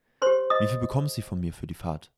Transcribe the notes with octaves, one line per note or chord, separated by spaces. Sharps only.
G4 C5 C#5 C6
D#5 D#6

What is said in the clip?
Wie viel bekommen Sie von mir für die Fahrt?